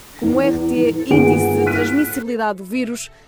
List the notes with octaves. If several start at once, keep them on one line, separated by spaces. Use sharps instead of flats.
E2
E3
G1 D#3 A#3 G#4 F#5 D7
F6 F#6 B6 D#7